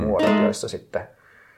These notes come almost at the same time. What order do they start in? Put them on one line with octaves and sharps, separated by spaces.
D#4 A3 G#3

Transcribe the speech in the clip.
muodot, joissa sitten